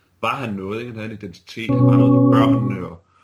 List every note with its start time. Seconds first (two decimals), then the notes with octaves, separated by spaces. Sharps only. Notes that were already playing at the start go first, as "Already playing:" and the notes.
1.69 B2 C#4